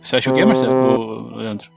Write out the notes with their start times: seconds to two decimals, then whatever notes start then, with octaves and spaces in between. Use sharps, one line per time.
0.26 C3
0.66 C3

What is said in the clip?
Você acha o quê, Marcelo? O Leandro?